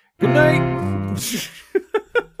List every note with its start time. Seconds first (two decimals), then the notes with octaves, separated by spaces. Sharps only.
0.22 C3 F4
0.80 G2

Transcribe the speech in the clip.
Good night.